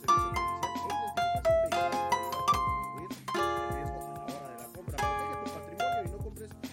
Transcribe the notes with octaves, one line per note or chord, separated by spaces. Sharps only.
F4 A4 D6
C6
B5
G#5
F5
E5
F4 G#4 C5 F5
G#5
B5
C6
D6
C6
C6
F4 G#4 D5
G#4 D5 G#5
F5